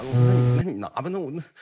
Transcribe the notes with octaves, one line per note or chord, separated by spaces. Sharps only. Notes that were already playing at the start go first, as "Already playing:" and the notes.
B2